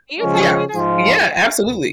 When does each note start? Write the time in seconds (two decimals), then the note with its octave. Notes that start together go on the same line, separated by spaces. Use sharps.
0.20 C#3 F3 G#3 C#4
0.73 G#2 F3 G#3 F4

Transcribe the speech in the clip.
You take Yeah. me there? Yeah, absolutely.